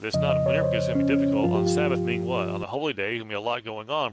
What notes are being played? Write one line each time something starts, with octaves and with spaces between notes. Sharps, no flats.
F2 C#3 F3 D#5
D#5
C#5
C5
C#4
C#4
G2 F3 F4
G4
F4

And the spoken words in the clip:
That's not in winter because it's going to be difficult. On Sabbath meaning what? On a holy day, there's going to be a lot going on.